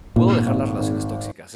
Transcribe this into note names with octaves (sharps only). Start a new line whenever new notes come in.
G#1 A#2
G#1
G#1